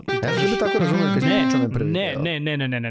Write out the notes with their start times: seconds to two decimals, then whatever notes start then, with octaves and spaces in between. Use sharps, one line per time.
0.09 G4
0.28 A#4
0.38 G4
0.66 G4
0.80 F3
0.93 G3
1.22 C4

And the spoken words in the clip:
Ti Mhm. Ja sam tražiš... tebe tako razumio kad si ne, pričao na prvi ne, ne, ne, ne, ne, ne,